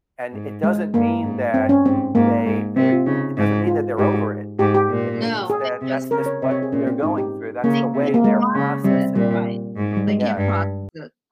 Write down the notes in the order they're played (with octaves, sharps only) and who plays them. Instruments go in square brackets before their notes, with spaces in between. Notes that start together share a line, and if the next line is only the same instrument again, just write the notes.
[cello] G#2
[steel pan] G#3
[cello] G2 [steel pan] A#3
[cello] G#2
[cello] G2 [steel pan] C4
[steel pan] C#4
[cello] G#2 [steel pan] C4
[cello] G#2 [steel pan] A#3
[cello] G#2
[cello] C3 [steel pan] C4
[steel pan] F4
[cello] C#3 [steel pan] D#4
[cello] G#2
[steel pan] F4
[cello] G#2 [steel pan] G4
[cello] G#2 [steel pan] G4
[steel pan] G4
[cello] A#2
[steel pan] G#4
[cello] C3
[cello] C#3 [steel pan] A#4
[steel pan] C#5
[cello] C3 [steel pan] D#5
[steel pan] C#5
G#4
[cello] A#2 [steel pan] C#4
[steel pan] C4
[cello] G#2 [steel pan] D#4
[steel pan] G4
[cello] C#3 [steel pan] A#3
[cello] C3
[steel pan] A#3
G#3
[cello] C#3
[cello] C3 [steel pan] G3
[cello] A#2 [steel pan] G3
[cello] G#2
[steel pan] G3
G#3
[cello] G2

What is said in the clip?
and it doesn't mean that they they it doesn't mean that they're over it. It no, means that just, that's just what they're going through. That's the way they're processing it. Right. They yeah. can't process it